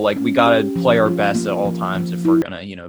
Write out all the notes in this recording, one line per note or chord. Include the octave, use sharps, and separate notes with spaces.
C#4
G4
F3
F4
A#3
F3
F3
E4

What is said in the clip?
Like we got to play our best at all times if we're gonna, you know,